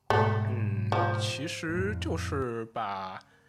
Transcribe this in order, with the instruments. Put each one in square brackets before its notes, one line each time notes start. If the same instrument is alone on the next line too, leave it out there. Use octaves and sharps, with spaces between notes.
[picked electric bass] G#2 B2 [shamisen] A3
[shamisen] F3
[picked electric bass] G#2
F2 A2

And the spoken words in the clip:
嗯，其实就是把。